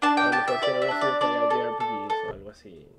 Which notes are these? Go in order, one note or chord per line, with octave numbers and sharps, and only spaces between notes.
D4 A5
G5
G4 A5
E5
G4 D5
E5
D4
D5
D4 D5
A4
A4
A4